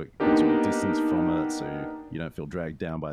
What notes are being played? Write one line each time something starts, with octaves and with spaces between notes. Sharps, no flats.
A#3 B3 D4 D#4 G4 A#4